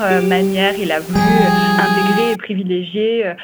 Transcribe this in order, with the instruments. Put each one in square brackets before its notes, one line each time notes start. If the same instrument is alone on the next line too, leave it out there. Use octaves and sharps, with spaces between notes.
[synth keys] G4
[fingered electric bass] F3 G3 [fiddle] G#4 [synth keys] G5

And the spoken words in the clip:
euh, manières. Il a voulu intégrer et privilégier